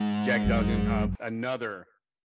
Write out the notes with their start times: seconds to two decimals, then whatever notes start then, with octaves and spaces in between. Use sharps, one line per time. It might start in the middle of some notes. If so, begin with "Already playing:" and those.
Already playing: G#2
0.44 G#1 F#2 D#3 F#3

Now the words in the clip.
Jack Duggan, uh, another